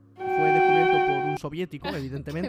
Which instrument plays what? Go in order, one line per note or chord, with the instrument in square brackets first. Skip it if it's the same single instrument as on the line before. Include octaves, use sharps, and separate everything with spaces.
[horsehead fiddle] F#4 G5